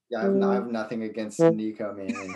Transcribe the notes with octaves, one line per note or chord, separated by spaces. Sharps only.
G3
E3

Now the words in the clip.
Yeah, I have, I have nothing against Nico Mannion.